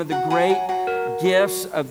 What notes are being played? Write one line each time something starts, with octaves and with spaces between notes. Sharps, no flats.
F#4 F#5 A#5
F#5 G#5 A#5
C#5 F#5 A#5
F#4 F#5 A#5
A#4
A#4
F#4